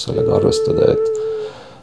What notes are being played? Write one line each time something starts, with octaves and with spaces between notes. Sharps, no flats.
A4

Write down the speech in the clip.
sellega arvestada, et